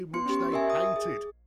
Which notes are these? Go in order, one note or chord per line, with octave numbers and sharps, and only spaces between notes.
B3 C6 C#7
C#4 G4
G4 A#4 D#5 E5 G#5
D#6
G#4